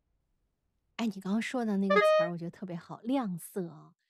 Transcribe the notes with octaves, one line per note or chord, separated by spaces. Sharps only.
D5
G#4
D#5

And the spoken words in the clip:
哎，你刚刚说的那个词儿，我觉得特别好，亮色啊！